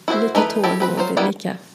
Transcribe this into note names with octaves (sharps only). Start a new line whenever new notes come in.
E4 F#4 G#4 C5 E5
E3 A3 D#4 B4
E4 G4 A4
C4 B4 B5
F#3 F4 C5
G3 A#3 B3 E4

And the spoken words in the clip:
lika tålmodig, lika